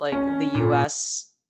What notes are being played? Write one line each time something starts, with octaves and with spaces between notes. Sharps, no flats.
C#4
A#2